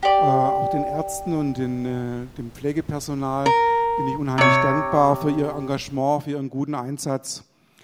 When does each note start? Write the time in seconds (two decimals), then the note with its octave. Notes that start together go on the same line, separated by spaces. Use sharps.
0.03 G4 D5
3.46 A#4
4.38 C3 C#5